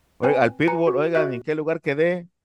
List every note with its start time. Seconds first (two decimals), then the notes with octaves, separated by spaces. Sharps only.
0.23 C4 B4 G5 G#5
0.68 B4 G#5 A#5 C#7
0.87 F#4
1.15 F#4 D#5 E5 F#6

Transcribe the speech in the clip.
al Pitbull, oigan, ¿en qué lugar quedé?